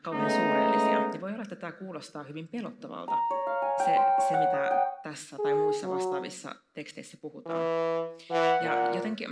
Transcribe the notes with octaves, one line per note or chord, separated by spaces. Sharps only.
G#3 A3 B3 C#4 D#4
A#5
C#5
F5
G#5
G5
C6
C#5
F#5
D#6
G5
G#4
F#3
E3
E3 F#5
A#2